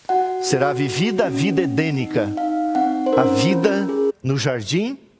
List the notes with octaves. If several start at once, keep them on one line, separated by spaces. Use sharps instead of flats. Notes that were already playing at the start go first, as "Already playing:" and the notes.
F#4 F#5
F#4
F#4
C#4
C4
D#4
D#4 F5
C4 F#5
C5
C#4 A#4
F4
G#4